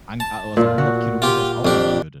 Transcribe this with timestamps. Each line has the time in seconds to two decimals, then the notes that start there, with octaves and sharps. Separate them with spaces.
0.20 A5
0.57 A#2 F4
0.78 F#4
1.22 F4 G4
1.65 F2 D4 G4